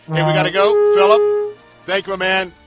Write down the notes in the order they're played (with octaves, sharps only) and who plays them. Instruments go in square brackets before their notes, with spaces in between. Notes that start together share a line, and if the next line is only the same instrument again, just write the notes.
[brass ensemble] D#3
G#4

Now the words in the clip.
Hey, we got to go. Philip, thank you, man.